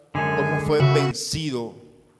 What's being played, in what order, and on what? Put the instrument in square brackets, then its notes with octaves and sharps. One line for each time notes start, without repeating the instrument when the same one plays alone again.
[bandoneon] F#2 G#5 [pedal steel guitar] D3 G#3 A4
[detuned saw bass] C#3 [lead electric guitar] F#4 [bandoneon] E5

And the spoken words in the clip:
cómo fue vencido